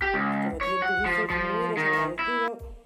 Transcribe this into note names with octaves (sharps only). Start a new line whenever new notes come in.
G4
C#2
C#5
F#5
F3
F3
D#3
E4